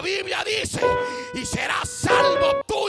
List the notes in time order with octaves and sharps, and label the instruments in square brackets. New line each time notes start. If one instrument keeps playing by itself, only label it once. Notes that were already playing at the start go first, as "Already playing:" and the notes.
[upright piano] B4
B4
C#5
C#5